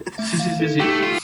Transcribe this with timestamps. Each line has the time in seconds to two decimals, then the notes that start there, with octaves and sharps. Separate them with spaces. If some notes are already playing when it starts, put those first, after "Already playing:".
0.18 A3 E5
0.39 F5
0.60 D#4 A4
0.80 A3 G4
1.03 F4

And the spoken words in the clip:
Sí, sí, sí, sí.